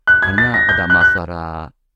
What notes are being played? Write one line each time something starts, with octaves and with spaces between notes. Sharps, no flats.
F#6
G#6
A6
A#6
G6
F#6
F#6